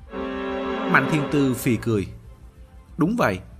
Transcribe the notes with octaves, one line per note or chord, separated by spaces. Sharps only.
G3 A3 C4 C#5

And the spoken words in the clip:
Mạnh Thiên Tư phì cười. Đúng vậy,